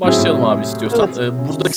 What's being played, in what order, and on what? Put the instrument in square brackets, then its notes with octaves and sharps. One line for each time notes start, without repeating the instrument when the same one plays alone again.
[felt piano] A2 [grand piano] F#3 C4 E4 G#4
[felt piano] A2
C3
C#3
D#3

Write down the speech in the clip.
başlayalım abi istiyorsan. Evet. E, buradaki